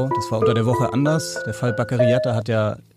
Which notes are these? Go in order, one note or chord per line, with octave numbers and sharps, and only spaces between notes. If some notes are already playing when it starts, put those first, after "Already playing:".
Already playing: C5
F4
A4
F4
C5
C5
C5
D#5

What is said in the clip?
Das war unter der Woche anders. Der Fall Baccariata hat ja